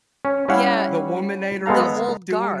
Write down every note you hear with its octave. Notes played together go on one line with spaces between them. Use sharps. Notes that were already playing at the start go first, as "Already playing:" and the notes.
C#4
G3 C#4 E4 F5 F#5
G#3 B3 A4 F5 A#5